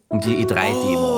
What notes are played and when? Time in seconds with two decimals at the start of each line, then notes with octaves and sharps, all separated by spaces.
0.11 E4
0.26 F#4
0.42 F#4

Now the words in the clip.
um die E3-Demo.